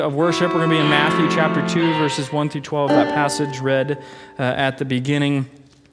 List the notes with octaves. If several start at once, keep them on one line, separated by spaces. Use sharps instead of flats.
E4 F#4
F3 A3
C5 A#5
A#3 D4 G4